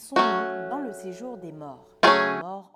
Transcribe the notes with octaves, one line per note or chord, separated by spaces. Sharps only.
F#3 A3 C#4 F#4
F#3 A3 C#4 F4 G#4